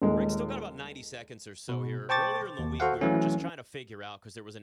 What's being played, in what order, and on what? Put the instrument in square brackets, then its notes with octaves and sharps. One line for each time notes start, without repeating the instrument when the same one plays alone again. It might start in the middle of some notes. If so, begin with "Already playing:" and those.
[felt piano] D#1 D#2 G#3
[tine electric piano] B2
C5 G5 A5 C#6 D6 A6
D#2
F#4 A4 C5 F5 F#5
E3 F#3 A3 C#4